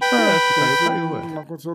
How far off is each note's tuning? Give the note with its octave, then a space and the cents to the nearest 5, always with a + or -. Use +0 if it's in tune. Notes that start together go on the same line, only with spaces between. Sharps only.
B4 +0 G5 +0 B5 +0